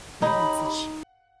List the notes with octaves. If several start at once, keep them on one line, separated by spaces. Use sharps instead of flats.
D#4 G4 C#5 B5